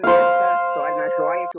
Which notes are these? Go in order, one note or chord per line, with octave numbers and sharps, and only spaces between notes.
C5 F5